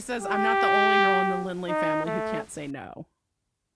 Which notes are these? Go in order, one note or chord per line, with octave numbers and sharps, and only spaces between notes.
G4
D#4
A3